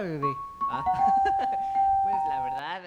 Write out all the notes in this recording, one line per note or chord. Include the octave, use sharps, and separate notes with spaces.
C#6
C#6
A#5
F#5
G5
G5
A#5